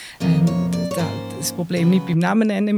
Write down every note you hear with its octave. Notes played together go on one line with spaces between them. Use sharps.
F2 C3 F3 A#3 D#5
C#5
D5
C#5
G#2 F3 A#3 C#4 C5
C#3 F#3 B3 B4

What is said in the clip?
ähm, das Problem nicht beim Namen nennen.